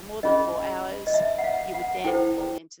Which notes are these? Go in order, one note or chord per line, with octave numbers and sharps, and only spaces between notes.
C#4 F4 G#4 D#5
D#5
E5
F#5
F5
F#5
E4 A4 C5 G5